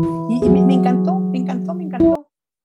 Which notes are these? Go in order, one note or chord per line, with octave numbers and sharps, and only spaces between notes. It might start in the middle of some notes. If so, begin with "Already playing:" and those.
Already playing: E3 E4
G#4
F#3 F#4
E4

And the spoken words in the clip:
Y, me, me, encantó, me encantó, me encantó.